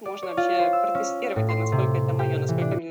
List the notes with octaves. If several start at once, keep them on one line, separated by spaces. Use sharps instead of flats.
D5
C#5
F4
C5
E6
C#4
A2
C6
C3
G4
E3
D4